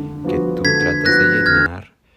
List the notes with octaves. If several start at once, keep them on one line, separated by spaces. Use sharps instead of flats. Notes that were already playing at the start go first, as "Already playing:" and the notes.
Already playing: D3 D4
F3 B3 D4 F#4
D3 G#6 B6
F3 B3 D4 F#4 F#6 A#6
D3 F6 G#6